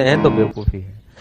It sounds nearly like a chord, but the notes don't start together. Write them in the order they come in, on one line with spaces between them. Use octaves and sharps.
C#3 G#2 E3